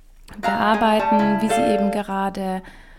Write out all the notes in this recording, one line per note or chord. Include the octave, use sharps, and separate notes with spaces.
F#3 F5 A#5
G#3 G#4
G3 A3 A5
C#3 E4
G3 A4 F5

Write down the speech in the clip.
bearbeiten, wie sie eben gerade